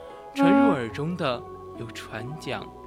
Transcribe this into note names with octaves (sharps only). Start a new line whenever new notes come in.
C#4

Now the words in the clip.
传入耳中的，有船桨、